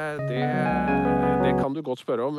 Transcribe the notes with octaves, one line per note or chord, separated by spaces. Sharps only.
C#3 D#5
B3
F#5
F#3
C#2 G#5
C#3 G#5
B3
B3
F#3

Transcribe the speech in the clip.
det, det kan du godt spørre om.